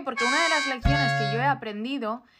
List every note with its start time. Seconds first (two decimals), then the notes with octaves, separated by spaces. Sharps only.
0.17 G#4 C#5 G5 C#6
0.85 C#3 C#5 F5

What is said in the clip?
Porque una de las lecciones que yo he aprendido